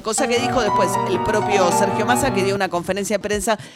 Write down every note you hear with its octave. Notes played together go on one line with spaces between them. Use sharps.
A#3 G5
B2
F#5
B2
B5
G3
A#3 A#5
B2
B2
F#5
G3 G5
G#5
A#3 A5
B2
B2 G#5
G3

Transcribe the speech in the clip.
Cosa que dijo después el propio Sergio Massa, que dio una conferencia de prensa